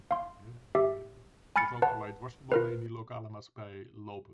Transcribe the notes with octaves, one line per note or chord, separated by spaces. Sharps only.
F5 C6
G4 E5
G#5 B5 F6 A6 C#7
B4 F#5 A5
F4 A#4 B4